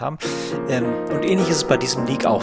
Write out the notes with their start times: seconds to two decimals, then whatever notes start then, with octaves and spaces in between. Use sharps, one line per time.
0.23 C#3 F3 A#3
0.51 C#3 F3 A#3
0.81 F3 A#3 D#4
1.09 F3 A#3 D#4
1.38 F#3 B3 E4 G4 A#4
1.68 F#3 B3 E4 G4 A#4
1.96 A#2 G3 C4 D#4
2.25 A#2 G3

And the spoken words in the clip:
haben. Ähm, und ähnlich ist es bei diesem Leak auch.